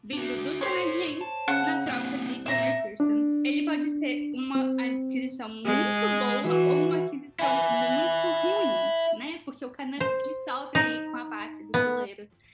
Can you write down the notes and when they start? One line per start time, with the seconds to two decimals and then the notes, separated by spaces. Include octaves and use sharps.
0.13 D4 F#4
0.61 E4 A4 C5 C#5
1.21 A5
1.48 C#3 F#5
1.86 C2 A#3 C4
2.46 A#2 C4 E5 A#5
3.00 D4
4.55 C4
5.65 G#3
6.45 E3 F#4
7.39 E4 G#5
10.00 C5
10.75 D#4
11.74 B3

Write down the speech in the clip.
vindo dos canadienses na troca de Tanner Pearson. Ele pode ser uma aquisição muito boa ou uma aquisição muito ruim, né? Porque o Canadá sofre aí com a parte dos goleiros